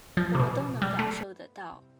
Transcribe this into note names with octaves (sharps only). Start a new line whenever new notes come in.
F3
C3
B2
G3
A3